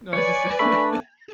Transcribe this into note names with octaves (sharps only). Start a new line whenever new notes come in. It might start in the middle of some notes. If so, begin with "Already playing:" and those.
B4 C#5 D5 G#5
A3 D4 B5